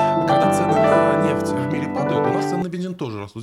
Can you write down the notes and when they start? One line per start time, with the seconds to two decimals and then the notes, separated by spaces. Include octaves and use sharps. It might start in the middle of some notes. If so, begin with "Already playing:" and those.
Already playing: G1 E5 A5
0.17 E3
0.29 D5 G5
0.43 G2
0.69 A3 G5
0.76 E5
0.84 D5
0.92 E3 B4 E5
1.21 G2
1.46 D4
1.73 B3
1.97 D3 D5
2.06 B4
2.15 A4
2.24 D4 G4